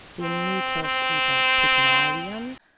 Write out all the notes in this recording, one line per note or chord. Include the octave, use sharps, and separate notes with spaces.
C4
C4